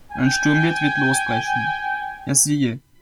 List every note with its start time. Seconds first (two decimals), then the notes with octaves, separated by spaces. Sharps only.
0.12 G5 G#5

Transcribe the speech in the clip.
und ein Sturmwind wird losbrechen. Ja siehe,